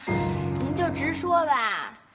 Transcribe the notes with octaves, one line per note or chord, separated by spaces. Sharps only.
G#1 C#2 F#2 F4 A#5 C7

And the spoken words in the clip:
您就直说吧。